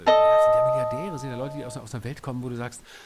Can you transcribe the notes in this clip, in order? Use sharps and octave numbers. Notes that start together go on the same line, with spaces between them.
A4 D#5